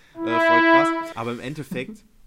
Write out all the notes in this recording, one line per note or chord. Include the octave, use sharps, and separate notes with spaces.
E4